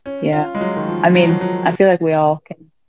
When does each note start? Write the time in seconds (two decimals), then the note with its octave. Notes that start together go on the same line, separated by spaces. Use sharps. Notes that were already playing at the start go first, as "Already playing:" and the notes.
0.06 C#4
0.33 F4
0.55 G#3
0.61 F#3
0.77 D#3
0.87 F3
1.15 F#3
1.22 F3
1.29 F#3
1.41 F#3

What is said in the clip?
Yeah. I mean, I feel like we all can,